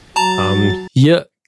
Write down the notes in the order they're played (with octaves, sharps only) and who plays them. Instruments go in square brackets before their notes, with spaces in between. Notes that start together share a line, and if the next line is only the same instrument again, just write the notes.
[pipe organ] F#3 A6 [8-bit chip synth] A5 A#5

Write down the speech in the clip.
Ähm, hier